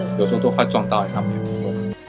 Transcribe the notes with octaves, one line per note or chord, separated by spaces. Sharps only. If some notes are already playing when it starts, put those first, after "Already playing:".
Already playing: B2 F#3 A3 D5
B4
C#5
A2 E3 G3 B3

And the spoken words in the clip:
有时候都快撞到你，他们也不会